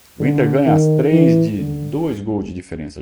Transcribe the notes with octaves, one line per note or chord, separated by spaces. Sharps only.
D3
D#3
E3
D3